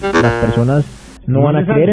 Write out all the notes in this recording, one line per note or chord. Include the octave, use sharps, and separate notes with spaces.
G3
E2
A#2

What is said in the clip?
las personas no, van a creer sale.